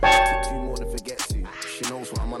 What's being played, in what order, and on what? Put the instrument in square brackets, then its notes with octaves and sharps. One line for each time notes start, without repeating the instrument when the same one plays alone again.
[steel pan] C#5 G5 A5